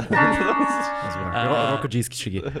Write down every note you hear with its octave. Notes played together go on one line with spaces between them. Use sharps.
C#4 D4 A5 A#5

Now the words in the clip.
Да. Разбрах. А, Ро- Рокаджийски ще ги.